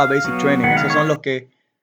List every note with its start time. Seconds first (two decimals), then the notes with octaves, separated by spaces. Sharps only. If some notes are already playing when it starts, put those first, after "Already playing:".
Already playing: F5
0.24 F#3 B3
0.64 D#3 G#3 B3 F#5
0.77 F5
0.90 C#5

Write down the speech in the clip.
a basic training. Esos son los que